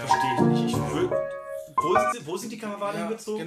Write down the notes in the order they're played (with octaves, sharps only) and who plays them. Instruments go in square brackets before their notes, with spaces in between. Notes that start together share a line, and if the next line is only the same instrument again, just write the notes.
[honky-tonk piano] G5 A#5 B5 G#6
D3 F3 A#3
D2
C#5 D#5
C6
D#5 F#5 D6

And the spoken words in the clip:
verstehe ich nicht. Ich Ja, ja. will, wo, ist, wo sind die Karawanen Ja, hingezogen?